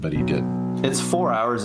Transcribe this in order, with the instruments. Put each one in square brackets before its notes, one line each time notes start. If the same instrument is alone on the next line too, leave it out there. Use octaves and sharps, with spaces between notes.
[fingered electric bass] B2 F#3